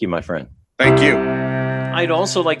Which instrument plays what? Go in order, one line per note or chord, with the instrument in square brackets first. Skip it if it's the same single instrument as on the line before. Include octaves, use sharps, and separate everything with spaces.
[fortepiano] C2 G3 [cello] C3